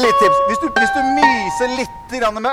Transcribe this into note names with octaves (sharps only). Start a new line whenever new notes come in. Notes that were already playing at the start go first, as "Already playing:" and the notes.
C#5
G5
A#5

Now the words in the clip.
litt tips. Hvis du, hvis du myser litt med